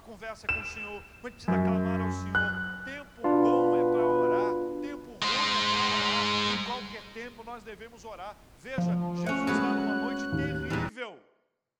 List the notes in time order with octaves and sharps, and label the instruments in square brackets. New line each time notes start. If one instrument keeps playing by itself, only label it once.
[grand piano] E7
F#2
F#6
[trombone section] B2 B4 [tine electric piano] D4 F4
[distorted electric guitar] G#3 C5
[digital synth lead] F3 [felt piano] F5
[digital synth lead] A3 [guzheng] C#4 F#5
[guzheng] F#3 B3 F#4 [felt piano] G#3 A3 [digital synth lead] F#6
[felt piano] D#2
[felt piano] E2 [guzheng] A#2 G3